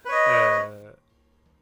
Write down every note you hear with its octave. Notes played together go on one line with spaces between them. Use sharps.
B4 C#5 D#5